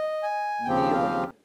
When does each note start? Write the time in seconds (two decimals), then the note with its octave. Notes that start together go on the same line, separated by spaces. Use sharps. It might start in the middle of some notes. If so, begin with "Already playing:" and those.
Already playing: D#5
0.23 G#5
0.65 D#2 C#3 F3 C4 G4 G5
0.93 F5